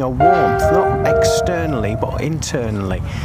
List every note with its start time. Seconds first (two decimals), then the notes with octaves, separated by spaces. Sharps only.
0.20 G4 F5
0.62 D#5
1.03 A#4 E5